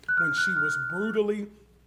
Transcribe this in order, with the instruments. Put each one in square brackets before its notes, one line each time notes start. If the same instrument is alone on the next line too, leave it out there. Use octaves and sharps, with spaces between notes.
[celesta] F#6
F6
F#6
F6